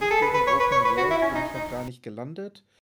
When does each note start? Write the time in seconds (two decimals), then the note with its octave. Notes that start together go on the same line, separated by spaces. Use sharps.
0.01 G#4
0.10 A4
0.22 B4
0.34 B4
0.47 C#5
0.60 B4
0.72 C#5
0.85 B4
0.97 F#4
1.10 E4
1.22 C#4
1.35 D#4
1.55 D#4